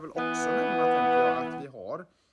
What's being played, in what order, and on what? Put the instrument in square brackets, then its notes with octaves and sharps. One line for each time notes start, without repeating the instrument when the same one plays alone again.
[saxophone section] E3 B3